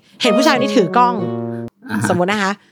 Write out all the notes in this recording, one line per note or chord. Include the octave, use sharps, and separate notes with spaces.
A#3 D#5
G#3 C#5
F#3
A#2 F#4